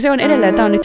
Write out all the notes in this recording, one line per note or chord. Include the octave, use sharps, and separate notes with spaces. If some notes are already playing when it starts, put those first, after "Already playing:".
G#3 E4
D5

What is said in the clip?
se on edelleen, tämä on nyt